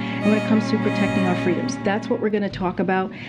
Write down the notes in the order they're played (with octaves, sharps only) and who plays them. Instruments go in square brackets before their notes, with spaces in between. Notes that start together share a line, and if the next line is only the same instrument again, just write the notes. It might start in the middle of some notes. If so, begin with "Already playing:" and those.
Already playing: [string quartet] A#2 G3 C#4
D#5
D#5